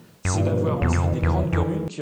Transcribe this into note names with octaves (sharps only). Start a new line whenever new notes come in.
F#2
G2 A#2
B2
F3
F#3
C3
E2 B2
F2 C#3
D#3
E3
E2 F3
F2 E3
D#3